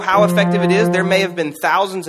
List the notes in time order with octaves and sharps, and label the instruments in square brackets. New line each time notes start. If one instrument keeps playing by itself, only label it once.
[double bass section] F3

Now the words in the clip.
how effective it is. There may have been thousands